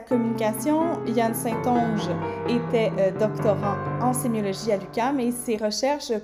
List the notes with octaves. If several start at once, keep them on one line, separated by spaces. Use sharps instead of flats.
C3 A4
A3
A3
C3 G#4
C3
E3
G1 A4
E3
G2
E3 A#4
E3
E3
G3
D3
G1
G1 C5
D3